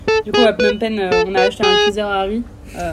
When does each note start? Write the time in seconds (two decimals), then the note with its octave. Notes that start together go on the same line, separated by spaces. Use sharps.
0.08 A4
0.34 G#4
0.60 B4
1.12 A4
1.37 B4
1.63 G#4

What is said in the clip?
du coup, à Phnom Penh, on a acheté un cuiseur à riz.